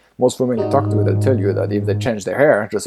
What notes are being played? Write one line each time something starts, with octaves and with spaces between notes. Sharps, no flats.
G#2 G3 D#4 F#4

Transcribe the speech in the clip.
most women you talk to, they'll tell you that if they change their hair just